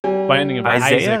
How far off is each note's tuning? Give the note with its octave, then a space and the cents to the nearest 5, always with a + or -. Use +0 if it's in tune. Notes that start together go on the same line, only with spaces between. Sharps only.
G3 -30 G#5 -45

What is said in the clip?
Binding of Isaiah?